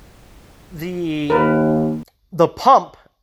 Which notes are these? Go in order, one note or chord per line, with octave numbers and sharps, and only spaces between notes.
D#2 A#4 B4